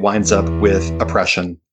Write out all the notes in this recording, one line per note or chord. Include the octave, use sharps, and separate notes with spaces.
E2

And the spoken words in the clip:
winds up with oppression